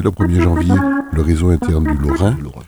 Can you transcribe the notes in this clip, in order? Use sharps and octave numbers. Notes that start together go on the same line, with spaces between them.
D#4
E4
D#4
B3
C#4
B3
D#4
E4